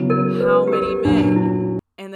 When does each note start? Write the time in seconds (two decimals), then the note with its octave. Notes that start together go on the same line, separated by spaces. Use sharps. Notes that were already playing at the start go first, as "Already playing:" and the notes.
Already playing: C#3 F#3 B3 E4
0.10 A#4
0.41 B4
0.67 G4
0.73 A#4
1.05 A#2 F#3 C#4 D4 F#4
1.36 E4